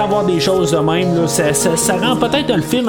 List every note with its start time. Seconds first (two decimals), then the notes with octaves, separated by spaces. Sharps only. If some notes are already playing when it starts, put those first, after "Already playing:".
Already playing: C#3
0.10 G#4
0.31 G#4
0.53 G#4
0.74 G#4
0.96 C#3
1.18 A#3
1.39 G#4
1.61 A#3
1.82 D#2
2.04 D#3
2.25 D#4
2.47 D#4